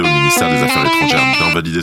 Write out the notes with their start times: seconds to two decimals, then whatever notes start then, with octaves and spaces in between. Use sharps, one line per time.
0.05 F4
0.38 B3
0.69 C4
0.85 E4
1.02 D4
1.10 B3
1.17 C4
1.33 D4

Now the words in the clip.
au ministère des Affaires étrangères d'invalider